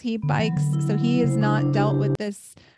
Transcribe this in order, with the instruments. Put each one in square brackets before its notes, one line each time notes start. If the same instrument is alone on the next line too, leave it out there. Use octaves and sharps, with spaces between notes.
[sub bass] D3 [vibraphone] B3
[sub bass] E3 [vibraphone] F#3
[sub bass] D3 [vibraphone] F#3
[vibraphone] E4
F#3
E4
[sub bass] C#3 [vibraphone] C5
[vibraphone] D4
D4
G4
G4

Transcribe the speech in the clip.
He bikes, so he has not dealt with this